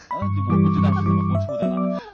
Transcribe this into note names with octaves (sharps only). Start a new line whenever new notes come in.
B5
G2 C#6
E3 G3 D6
G2 C#6
C#6
E3 G3 D6
C#6
G2 E5
D5
F#3 B3 E5
D6